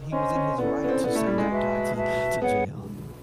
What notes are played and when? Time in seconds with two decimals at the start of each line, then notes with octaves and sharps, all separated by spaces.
0.12 C#4 C5 D#5 G#5 C6
0.35 C#4
0.58 B3 C#4 E4 A4 D5
0.84 B3
0.89 C4
1.04 B3 C#4 E4 A4 D5
1.15 A3
1.26 G3
1.38 G#3
1.50 F#4 B4 E5 A5
1.95 F#4 B4 E5 A5
2.41 B3 G#4 C#5 F#5